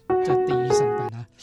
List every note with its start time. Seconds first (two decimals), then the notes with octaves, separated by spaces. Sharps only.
0.10 F#4
0.30 F#4
0.50 F#4
0.70 G#4